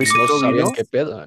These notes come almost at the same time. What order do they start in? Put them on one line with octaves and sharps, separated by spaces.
C#7 A#6 D6 D#7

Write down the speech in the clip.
dice no Toby, ¿no? qué pedo.